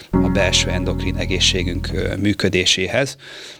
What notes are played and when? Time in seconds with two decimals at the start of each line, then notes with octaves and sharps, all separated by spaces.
0.13 E1 F#3 C#4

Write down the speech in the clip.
a belső endokrin egészségünk működéséhez.